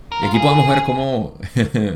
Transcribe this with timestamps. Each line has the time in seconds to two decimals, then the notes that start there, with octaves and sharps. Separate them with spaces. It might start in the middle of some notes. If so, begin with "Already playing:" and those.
0.12 A#4
0.23 F4
0.34 G#4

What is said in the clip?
y aquí podemos ver cómo...